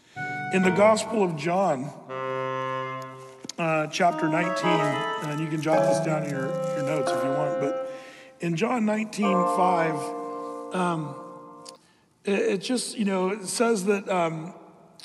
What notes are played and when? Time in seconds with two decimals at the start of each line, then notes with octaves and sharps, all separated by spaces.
0.16 B2 D3 G3 F#5
0.63 F1 A#1 G2 A3 A#4
2.09 C3
4.09 D#4
4.42 C#5 E5
4.63 D#4 G#4 B5
4.79 D#5 E5
4.93 A4 B5
5.73 D#3 E3 F#3 E4 C#5 G#5
6.31 C4
7.07 F4 F#6
9.22 A#3 D4 C5